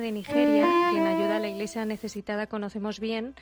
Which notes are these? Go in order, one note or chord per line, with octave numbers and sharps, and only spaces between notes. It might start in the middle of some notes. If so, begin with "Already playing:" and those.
D4
F4
E4